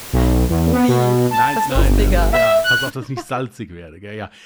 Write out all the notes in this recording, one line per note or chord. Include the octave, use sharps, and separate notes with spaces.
B1
E2
B3
B2
A5
G1
E5
F#6